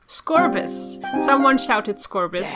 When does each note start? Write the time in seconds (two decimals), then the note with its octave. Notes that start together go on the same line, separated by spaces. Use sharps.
0.35 G3 C4 F4 G5
1.04 G5
1.13 C4 D#4 G4 G#5
1.26 G5
1.40 F5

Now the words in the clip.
Scorbus. Someone shouted Scorbus, yes.